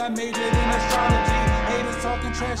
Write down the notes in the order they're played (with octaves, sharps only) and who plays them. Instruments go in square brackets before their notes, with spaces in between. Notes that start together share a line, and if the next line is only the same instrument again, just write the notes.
[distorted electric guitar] G#2 A#5 [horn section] D3 E3 F3 [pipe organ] A#3 D#4 [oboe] A5